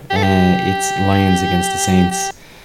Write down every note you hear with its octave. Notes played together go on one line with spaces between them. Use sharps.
G4
A4
G4
G4